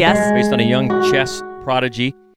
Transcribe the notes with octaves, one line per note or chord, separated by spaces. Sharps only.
G#3
F#4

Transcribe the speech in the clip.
Yes. Based on a young chess prodigy.